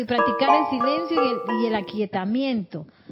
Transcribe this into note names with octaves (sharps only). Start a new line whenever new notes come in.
E4 A#4 D5 B5 D6
G#4 F5 G#5 A5 C6
C5 D6
A#4 B4 G5 D6
F4 B5